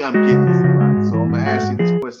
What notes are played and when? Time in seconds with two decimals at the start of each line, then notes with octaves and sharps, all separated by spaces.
0.14 G#3 F#4
0.31 C#3
0.47 F3
0.64 C#3
0.81 G#3
0.97 G#2
1.14 E3
1.30 G#2
1.46 A3 F#4
1.63 G#2
1.79 F3 G#4